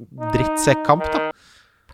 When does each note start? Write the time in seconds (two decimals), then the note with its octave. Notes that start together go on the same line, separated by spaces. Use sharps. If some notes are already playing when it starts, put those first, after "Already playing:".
0.20 D#4
0.99 D#3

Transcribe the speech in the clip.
drittsekkamp, da.